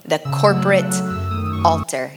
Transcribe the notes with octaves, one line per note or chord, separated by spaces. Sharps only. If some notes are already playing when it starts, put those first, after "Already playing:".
C#3 E6
E6
F#3 A3 E6
F#6
C#3
F#3 A3
F#2 E6
D#3 A3 D#6
F#2 C#6